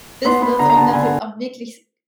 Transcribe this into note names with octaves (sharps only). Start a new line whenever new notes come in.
B3 C6
B3 B5
D3 A#5
A#5
D3 A5
D3 G#5